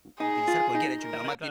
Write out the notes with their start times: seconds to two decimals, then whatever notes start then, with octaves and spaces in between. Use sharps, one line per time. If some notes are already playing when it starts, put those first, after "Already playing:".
0.20 D#4 G#4
0.48 F4
0.75 D#4
1.02 A#4